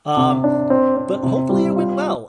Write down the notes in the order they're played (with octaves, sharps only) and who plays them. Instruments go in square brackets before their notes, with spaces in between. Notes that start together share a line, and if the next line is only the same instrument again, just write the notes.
[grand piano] C3
D4
C4
C4
C3
G3
F4